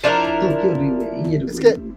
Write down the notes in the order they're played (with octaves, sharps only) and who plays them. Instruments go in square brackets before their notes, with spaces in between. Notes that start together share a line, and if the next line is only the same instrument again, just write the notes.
[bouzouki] F3 D4 E4 A#4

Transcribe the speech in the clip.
Tokyo Revenger, Es que-